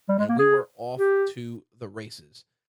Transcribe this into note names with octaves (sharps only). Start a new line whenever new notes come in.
G3
G#3
A#3
G#4
G4